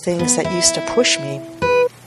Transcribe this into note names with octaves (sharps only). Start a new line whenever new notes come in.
B3
E4
B4